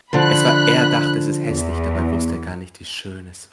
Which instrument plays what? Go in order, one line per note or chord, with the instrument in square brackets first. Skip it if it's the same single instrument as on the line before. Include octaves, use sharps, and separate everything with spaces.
[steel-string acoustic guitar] D3 F3 [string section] B5 F#6
[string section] E2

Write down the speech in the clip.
Es war, er dachte, es ist hässlich, dabei wusste er gar nicht, wie schön es